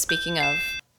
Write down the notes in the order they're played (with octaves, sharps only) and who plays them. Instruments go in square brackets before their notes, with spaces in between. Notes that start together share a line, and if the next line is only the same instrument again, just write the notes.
[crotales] G6
C7 E7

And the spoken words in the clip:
Speaking of,